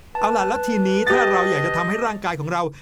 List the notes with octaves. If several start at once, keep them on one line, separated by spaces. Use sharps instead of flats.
B4 A5
G4 D#5 A6